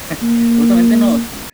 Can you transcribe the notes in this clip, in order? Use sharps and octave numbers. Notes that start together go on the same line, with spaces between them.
A#3